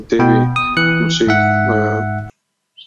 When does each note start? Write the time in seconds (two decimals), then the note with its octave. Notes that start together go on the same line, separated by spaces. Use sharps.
0.19 B2 G5
0.56 D#6
0.77 E3 F#6 C#7
1.27 G#2 E5 F#5